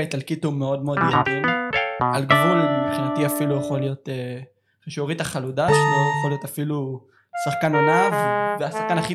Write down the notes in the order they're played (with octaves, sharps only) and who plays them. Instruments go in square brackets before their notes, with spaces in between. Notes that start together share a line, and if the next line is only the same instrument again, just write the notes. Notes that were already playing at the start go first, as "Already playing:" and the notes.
[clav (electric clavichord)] E3 G3
B2 D3 A#5
G4
B3 F5
A4 C#5 F5 G5
B2
[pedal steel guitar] D4 D5 E5
[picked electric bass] D3 [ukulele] A4 [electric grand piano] A5 D#6 [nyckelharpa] A#5
[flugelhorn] F5
A#4
G#3
A3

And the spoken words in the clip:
האיטלקית הוא מאוד מאוד יתאים. על גבול מבחינתי אפילו יכול להיות, אה, אחרי שהוא הוריד החלודה שלו, יכול להיות אפילו שחקן עונה והשחקן הכי